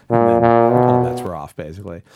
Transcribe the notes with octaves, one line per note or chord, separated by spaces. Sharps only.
A#2
A#2
B2